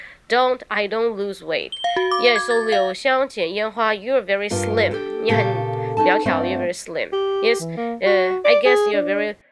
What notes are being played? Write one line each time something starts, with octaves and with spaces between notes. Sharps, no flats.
G7
F5
F#4
D6
G#6
A6
F5
G2 F4 A#4
G4 A4 G5
A#2 C#3 A#3 G4 A4
C#4 D#4 A4 A5
G2 A3 C4 D5 F#5
G4
E3
A#3
F#4
D5
G#4
D4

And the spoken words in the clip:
Don't I don't lose weight. Yeah, so Liu Xiang Jian you're very slim. 你很 苗条, you're very slim. Yes, uh, I guess you're a very